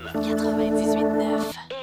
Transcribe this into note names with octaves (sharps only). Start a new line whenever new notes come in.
A3 D4